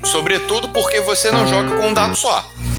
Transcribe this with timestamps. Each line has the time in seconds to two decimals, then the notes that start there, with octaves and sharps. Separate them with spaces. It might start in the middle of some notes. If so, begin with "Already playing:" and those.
0.03 G4
0.75 C#5
1.32 C3
1.71 A4
1.97 F#2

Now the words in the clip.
Sobretudo porque você não joga com um dado só.